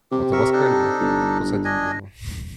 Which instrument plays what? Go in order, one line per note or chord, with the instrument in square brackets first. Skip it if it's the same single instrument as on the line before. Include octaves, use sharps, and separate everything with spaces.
[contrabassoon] C3 [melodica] G4
[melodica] A#4 E5 C#6
D4 D#4 A4
[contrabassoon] G1
[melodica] D4 D#5 G#5